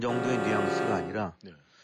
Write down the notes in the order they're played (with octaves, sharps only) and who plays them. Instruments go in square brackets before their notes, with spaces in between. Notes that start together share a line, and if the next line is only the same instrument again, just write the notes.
[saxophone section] C#3 F3 G3 F#4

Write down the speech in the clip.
정도의 뉘앙스가 아니라 네.